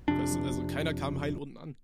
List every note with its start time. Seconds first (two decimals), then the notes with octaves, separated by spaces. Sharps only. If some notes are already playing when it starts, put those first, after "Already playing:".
0.08 F2 C3 D4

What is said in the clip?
Weißt du, also keiner kam heil unten an.